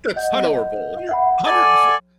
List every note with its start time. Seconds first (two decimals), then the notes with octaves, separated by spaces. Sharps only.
0.16 D#5 F#5 G6
1.09 E5 F#5 B5
1.46 A4 D5 G#5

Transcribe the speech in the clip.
that's 100 lower bowl. 100